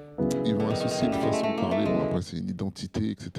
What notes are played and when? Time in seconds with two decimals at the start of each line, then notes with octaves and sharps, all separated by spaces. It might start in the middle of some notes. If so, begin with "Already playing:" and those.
Already playing: D3
0.18 C#3 F#3 B3 E4
0.60 D3
0.70 D#3
0.80 D#3
0.91 D#3
1.01 E3 A3 C#4 F#4
1.12 G3
1.23 G#3
1.33 A3
1.43 A3
1.58 A#3
1.71 A3
1.85 C#3 F#3 G#3 B3 E4 A4